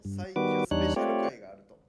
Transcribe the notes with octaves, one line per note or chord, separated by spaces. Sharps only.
G2
D#3 G3 B3 F#4 B4 D6
E2 G3 D4 D#4 C#5 F#6
A3 C4 F4 G4 C#5 D5